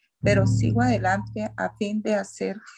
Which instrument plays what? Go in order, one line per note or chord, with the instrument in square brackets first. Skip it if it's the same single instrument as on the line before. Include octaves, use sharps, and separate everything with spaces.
[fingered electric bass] C#2 A2 F#3 C4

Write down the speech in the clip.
pero sigo adelante a fin de hacer